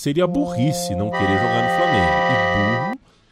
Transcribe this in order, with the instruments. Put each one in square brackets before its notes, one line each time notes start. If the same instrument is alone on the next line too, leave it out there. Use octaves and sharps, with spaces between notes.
[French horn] F3
[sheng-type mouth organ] G4 D#5 B5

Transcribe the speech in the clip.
Seria burrice não querer jogar no Flamengo. E burro